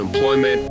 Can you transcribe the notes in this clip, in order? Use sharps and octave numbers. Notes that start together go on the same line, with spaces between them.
G#4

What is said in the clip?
employment,